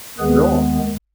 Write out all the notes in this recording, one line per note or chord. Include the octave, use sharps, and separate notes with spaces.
D#2 D#3 G#3 B3 G#4 B4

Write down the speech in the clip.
Bra.